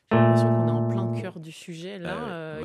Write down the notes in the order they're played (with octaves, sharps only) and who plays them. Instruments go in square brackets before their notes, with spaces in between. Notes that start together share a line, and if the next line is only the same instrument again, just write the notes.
[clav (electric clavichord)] A#2 A3